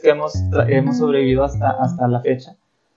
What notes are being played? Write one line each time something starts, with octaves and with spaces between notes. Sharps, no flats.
C5
F#2
A#2
D#3
B3
B4
B1
G#2
C5
F3